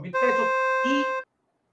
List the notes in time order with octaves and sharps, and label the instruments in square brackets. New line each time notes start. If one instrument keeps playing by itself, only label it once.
[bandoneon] C5